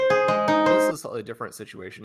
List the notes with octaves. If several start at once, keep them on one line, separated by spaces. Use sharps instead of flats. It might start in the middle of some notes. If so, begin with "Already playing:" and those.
Already playing: C5
G#4
G#3
D#4
C5